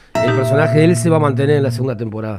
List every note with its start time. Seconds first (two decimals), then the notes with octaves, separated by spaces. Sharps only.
0.15 A#2 E5 A#5
0.27 D#4 G4